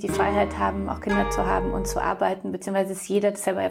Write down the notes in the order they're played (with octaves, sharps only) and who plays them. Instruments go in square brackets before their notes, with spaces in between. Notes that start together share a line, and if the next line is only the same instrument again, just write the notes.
[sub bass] D#2 [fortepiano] D#3 G3
[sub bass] F#1 [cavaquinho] G#4 A#4 D6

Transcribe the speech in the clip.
die Freiheit haben, auch Kinder zu haben und zu arbeiten, beziehungsweise dass jeder das selber